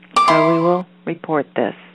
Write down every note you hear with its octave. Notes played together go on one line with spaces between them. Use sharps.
D6
E4 C6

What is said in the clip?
So we will report this